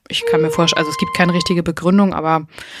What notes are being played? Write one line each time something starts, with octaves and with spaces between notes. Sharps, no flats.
A#4
C6